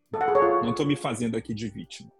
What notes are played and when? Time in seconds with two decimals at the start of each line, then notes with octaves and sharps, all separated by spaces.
0.14 A4
0.21 F#5
0.28 G#4
0.35 C#5
0.42 F4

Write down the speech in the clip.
Não. Não estou me fazendo aqui de vítima.